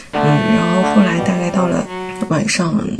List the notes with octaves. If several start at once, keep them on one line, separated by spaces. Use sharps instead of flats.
D3 A3
D3
B2 G3
C3
F#3